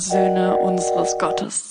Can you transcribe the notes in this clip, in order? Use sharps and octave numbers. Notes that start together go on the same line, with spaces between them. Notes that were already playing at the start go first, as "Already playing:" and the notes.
F#4 A#4 D5 D#5 F#5 G5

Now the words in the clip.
Söhne unseres Gottes